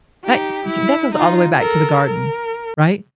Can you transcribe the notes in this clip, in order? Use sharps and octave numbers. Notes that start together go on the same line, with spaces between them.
D#4 G4
E4
D#4 F4
A4 A#4
A#4